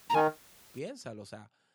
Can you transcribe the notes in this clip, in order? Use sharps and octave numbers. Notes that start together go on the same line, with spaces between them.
A#5
D#3 G#5